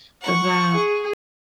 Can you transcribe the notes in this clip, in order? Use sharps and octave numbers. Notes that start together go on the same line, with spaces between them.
F#5 C#6
G#4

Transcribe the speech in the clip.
و